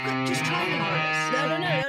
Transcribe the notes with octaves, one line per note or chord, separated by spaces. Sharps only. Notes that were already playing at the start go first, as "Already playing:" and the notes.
Already playing: C3
C3
D#3
E3
F#3
E3
E3
D#3
D#3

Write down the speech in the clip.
got just try your hardest. no, no, no, no,